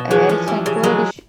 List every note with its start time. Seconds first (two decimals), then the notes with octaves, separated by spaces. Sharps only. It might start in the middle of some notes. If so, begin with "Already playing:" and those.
Already playing: B2
0.10 E3 G#3
0.28 F3 C#4
0.47 E3 G3
0.66 C#3 G3
0.83 F#3 G#3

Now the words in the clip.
é, Erickson e Kuro, eles